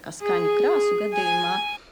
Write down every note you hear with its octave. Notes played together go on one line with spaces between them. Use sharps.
G#4
G#5